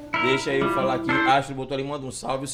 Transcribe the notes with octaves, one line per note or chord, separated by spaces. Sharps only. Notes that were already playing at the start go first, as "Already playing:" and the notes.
Already playing: D4
E4 A#4
F4
G3 E4
D4 A4 C5